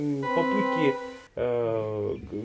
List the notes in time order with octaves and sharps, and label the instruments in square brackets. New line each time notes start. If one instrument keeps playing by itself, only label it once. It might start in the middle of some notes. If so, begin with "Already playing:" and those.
[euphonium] C4 [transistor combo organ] B4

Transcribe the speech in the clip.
попытки э,